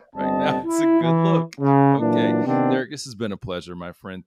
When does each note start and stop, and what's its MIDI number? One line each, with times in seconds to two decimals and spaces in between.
0.15 0.57 31
0.15 0.57 55
0.15 0.57 60
0.15 0.57 75
0.15 0.57 81
0.65 1.01 64
1.02 1.40 52
1.60 1.93 49
1.99 2.46 46
1.99 2.46 52
1.99 2.46 54
1.99 2.46 62
2.46 2.76 48
2.46 2.76 51
2.46 2.76 59
2.46 2.76 60
2.46 2.76 62